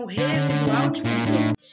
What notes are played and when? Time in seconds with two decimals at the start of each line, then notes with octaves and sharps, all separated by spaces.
0.18 D3
0.33 D3 C#4
0.50 D3 D4
0.67 C#3 D#4
0.83 E4
1.05 A#2
1.26 A2 D4
1.34 D#4